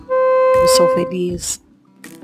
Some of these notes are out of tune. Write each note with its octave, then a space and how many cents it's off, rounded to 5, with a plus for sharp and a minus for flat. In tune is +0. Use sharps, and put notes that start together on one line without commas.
C5 -15